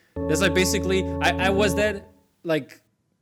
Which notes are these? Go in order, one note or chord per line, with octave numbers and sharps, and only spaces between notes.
E2 C#4 A4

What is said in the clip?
That's like basically I, mm-hmm. I was that like